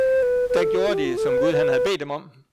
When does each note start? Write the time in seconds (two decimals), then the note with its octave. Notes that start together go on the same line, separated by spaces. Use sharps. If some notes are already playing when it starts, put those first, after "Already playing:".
Already playing: C5
0.22 B4
0.50 B4
0.58 A4
0.88 F4
0.94 G4
1.05 F4
1.17 A4
1.28 B4
1.41 C5
1.52 B4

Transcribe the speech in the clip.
Der gjorde de, som Gud han havde bedt dem om.